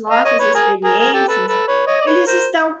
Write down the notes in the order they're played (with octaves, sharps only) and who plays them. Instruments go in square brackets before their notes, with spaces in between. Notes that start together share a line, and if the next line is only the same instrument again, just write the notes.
[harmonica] D#5 F5
C#5 D#5
B4 C#5
G#4 A#4
G#4 A#4
G#4 A#4
G4 A4
A4 B4
A4 B4
B4 C#5
C#5 D#5
D5
B4 C#5
A#4 C5